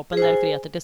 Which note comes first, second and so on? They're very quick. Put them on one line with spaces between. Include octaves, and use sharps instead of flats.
G#4 C5 G#5